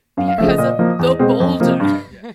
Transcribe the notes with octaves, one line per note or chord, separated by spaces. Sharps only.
F#2 F5
F5
C#3 F3 A3 E5
D#5
A#2 D#5
F3 A#3
E2
B2 G#3 C4
F2
C3 F3 A#3
G2